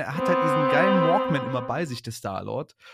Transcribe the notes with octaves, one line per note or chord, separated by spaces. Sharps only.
B3 C4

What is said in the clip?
Er hat halt diesen geilen Walkman immer bei sich, der Star-Lord,